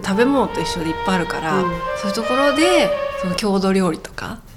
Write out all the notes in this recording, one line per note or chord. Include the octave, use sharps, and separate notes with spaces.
A4
A#4
A#4
C5
D5
D#5
D5
C#5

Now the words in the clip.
て食べ物と一緒でいっぱいあるから、うん。そういうところでその郷土料理とか？